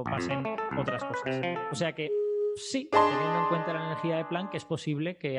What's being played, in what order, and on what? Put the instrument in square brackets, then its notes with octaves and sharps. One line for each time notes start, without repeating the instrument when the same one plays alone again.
[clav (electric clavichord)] A1
F2
C#4
A3
A4
C2
D#5
C#4
B4
C3
F3
A4
[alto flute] G#4
[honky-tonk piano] D4 G#4 D#5 A5 C6